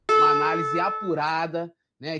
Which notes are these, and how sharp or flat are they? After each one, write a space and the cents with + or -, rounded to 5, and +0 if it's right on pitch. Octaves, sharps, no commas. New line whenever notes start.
A4 -20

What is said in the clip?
uma análise apurada, né?